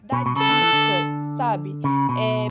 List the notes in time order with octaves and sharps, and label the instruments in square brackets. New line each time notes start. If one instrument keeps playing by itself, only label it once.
[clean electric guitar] B2
B2
[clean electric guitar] C#3 [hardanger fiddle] A4
[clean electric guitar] D3
E3
D3
C#3
B2